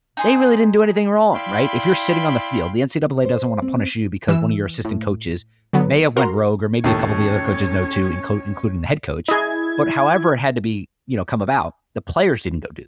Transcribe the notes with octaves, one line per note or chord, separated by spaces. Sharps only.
D#4 G#4 C6
E4 D5 F5 G5 B5 C6
C5
C4
E3 E6
A2
D3 F#3 B3
F#4 A#4 A#5 C6
D#2 A2 C#4 C#5
E4 G#4 D#5 G#6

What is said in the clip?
they really didn't do anything wrong, right? If you're sitting on the field, the NCAA doesn't want to punish you because one of your assistant coaches may have went rogue, or maybe a couple of the other coaches know too, including the head coach. But however it had to be, you know, come about, the players didn't go do